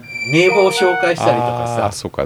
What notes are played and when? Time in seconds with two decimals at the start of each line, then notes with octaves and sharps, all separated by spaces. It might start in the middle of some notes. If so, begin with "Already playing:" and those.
0.12 D7
0.48 A#4 F5 A#5
0.78 F#5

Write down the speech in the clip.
名簿を紹介したりとかああさーそうか。